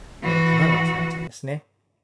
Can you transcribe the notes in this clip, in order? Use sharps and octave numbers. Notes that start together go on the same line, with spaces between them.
E3 F#4